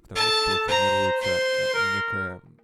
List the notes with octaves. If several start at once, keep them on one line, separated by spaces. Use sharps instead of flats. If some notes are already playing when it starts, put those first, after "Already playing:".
A4 A5
C5 A#5
C5 C6
A#4